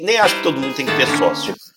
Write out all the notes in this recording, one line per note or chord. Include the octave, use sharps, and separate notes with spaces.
G3 D#4 E4 B4 C5 G5
G#4
A2 D#3 A#3 B3 A4
D3 A#3 C#4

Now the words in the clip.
nem acho que todo mundo tem que ter sócio.